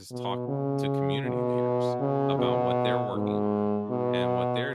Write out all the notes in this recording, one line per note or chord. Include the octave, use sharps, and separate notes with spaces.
B2
C#3
B2
C#3
B2
G#2
B2